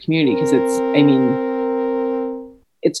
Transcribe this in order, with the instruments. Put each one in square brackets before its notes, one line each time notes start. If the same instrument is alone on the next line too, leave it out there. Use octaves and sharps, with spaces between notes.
[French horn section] C4 A#4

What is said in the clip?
community because it's, I mean, it's